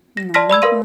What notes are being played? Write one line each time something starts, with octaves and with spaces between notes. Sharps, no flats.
A#6
D5 A5 C6 F6 A#6 B6
D5 B5 E6 G#6
A#4 B4 F5 C6 D#7